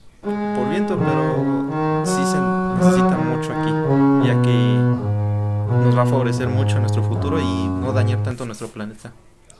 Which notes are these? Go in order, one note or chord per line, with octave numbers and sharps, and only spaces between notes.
G#3
D#3
C#3
D#3
F#3
F#3
D#3
D#3
C#3
B2
G#2
B2
G#2
F#2
G#2